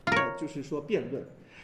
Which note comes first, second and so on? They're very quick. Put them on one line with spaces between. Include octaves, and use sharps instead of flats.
F4 A#4 C#5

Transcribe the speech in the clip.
呃，就是说辩论。